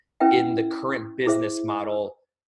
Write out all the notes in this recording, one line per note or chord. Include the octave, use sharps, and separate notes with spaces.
C#4 E4 B4 E5 G5
E4 G#4 C5 E5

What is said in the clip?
in the current business model?